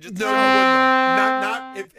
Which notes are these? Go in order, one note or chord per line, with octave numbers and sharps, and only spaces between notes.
C4